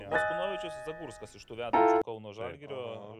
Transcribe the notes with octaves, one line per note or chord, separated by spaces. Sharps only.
D#5 G#5 F#6 A6
E4 F4 A4 G5 A#5